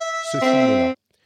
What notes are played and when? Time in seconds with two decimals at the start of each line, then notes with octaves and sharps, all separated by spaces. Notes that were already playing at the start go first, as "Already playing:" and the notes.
Already playing: E5
0.42 C4